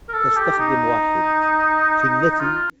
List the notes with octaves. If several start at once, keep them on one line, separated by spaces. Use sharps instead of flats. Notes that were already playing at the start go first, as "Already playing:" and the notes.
A#4
A4
G4
D#4
F4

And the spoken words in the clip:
تستخدم واحد في النفي